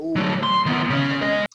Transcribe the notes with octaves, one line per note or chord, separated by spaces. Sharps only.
F#3 A3
C6
D#3 B3
C#3 C#4
G#3 D#5